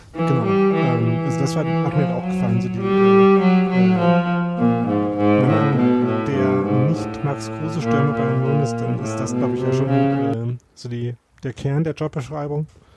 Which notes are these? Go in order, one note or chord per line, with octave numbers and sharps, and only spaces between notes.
E3
G3
E3
E3
E3
F3
F#3
G3
F#3
F#3
F3
A#2
G#2
G#2
A2
B2
A2
G2
G#2
A2
A#2
A#2
A#2
A2
B2
C3
C#3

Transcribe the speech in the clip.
genau. Ähm, also das war, hat mir halt auch gefallen, so die äh, äh, wenn man der nicht Max Kruse Stürmer bei Union ist, dann ist das, glaube ich, ja schon äh, so die, der Kern der Jobbeschreibung.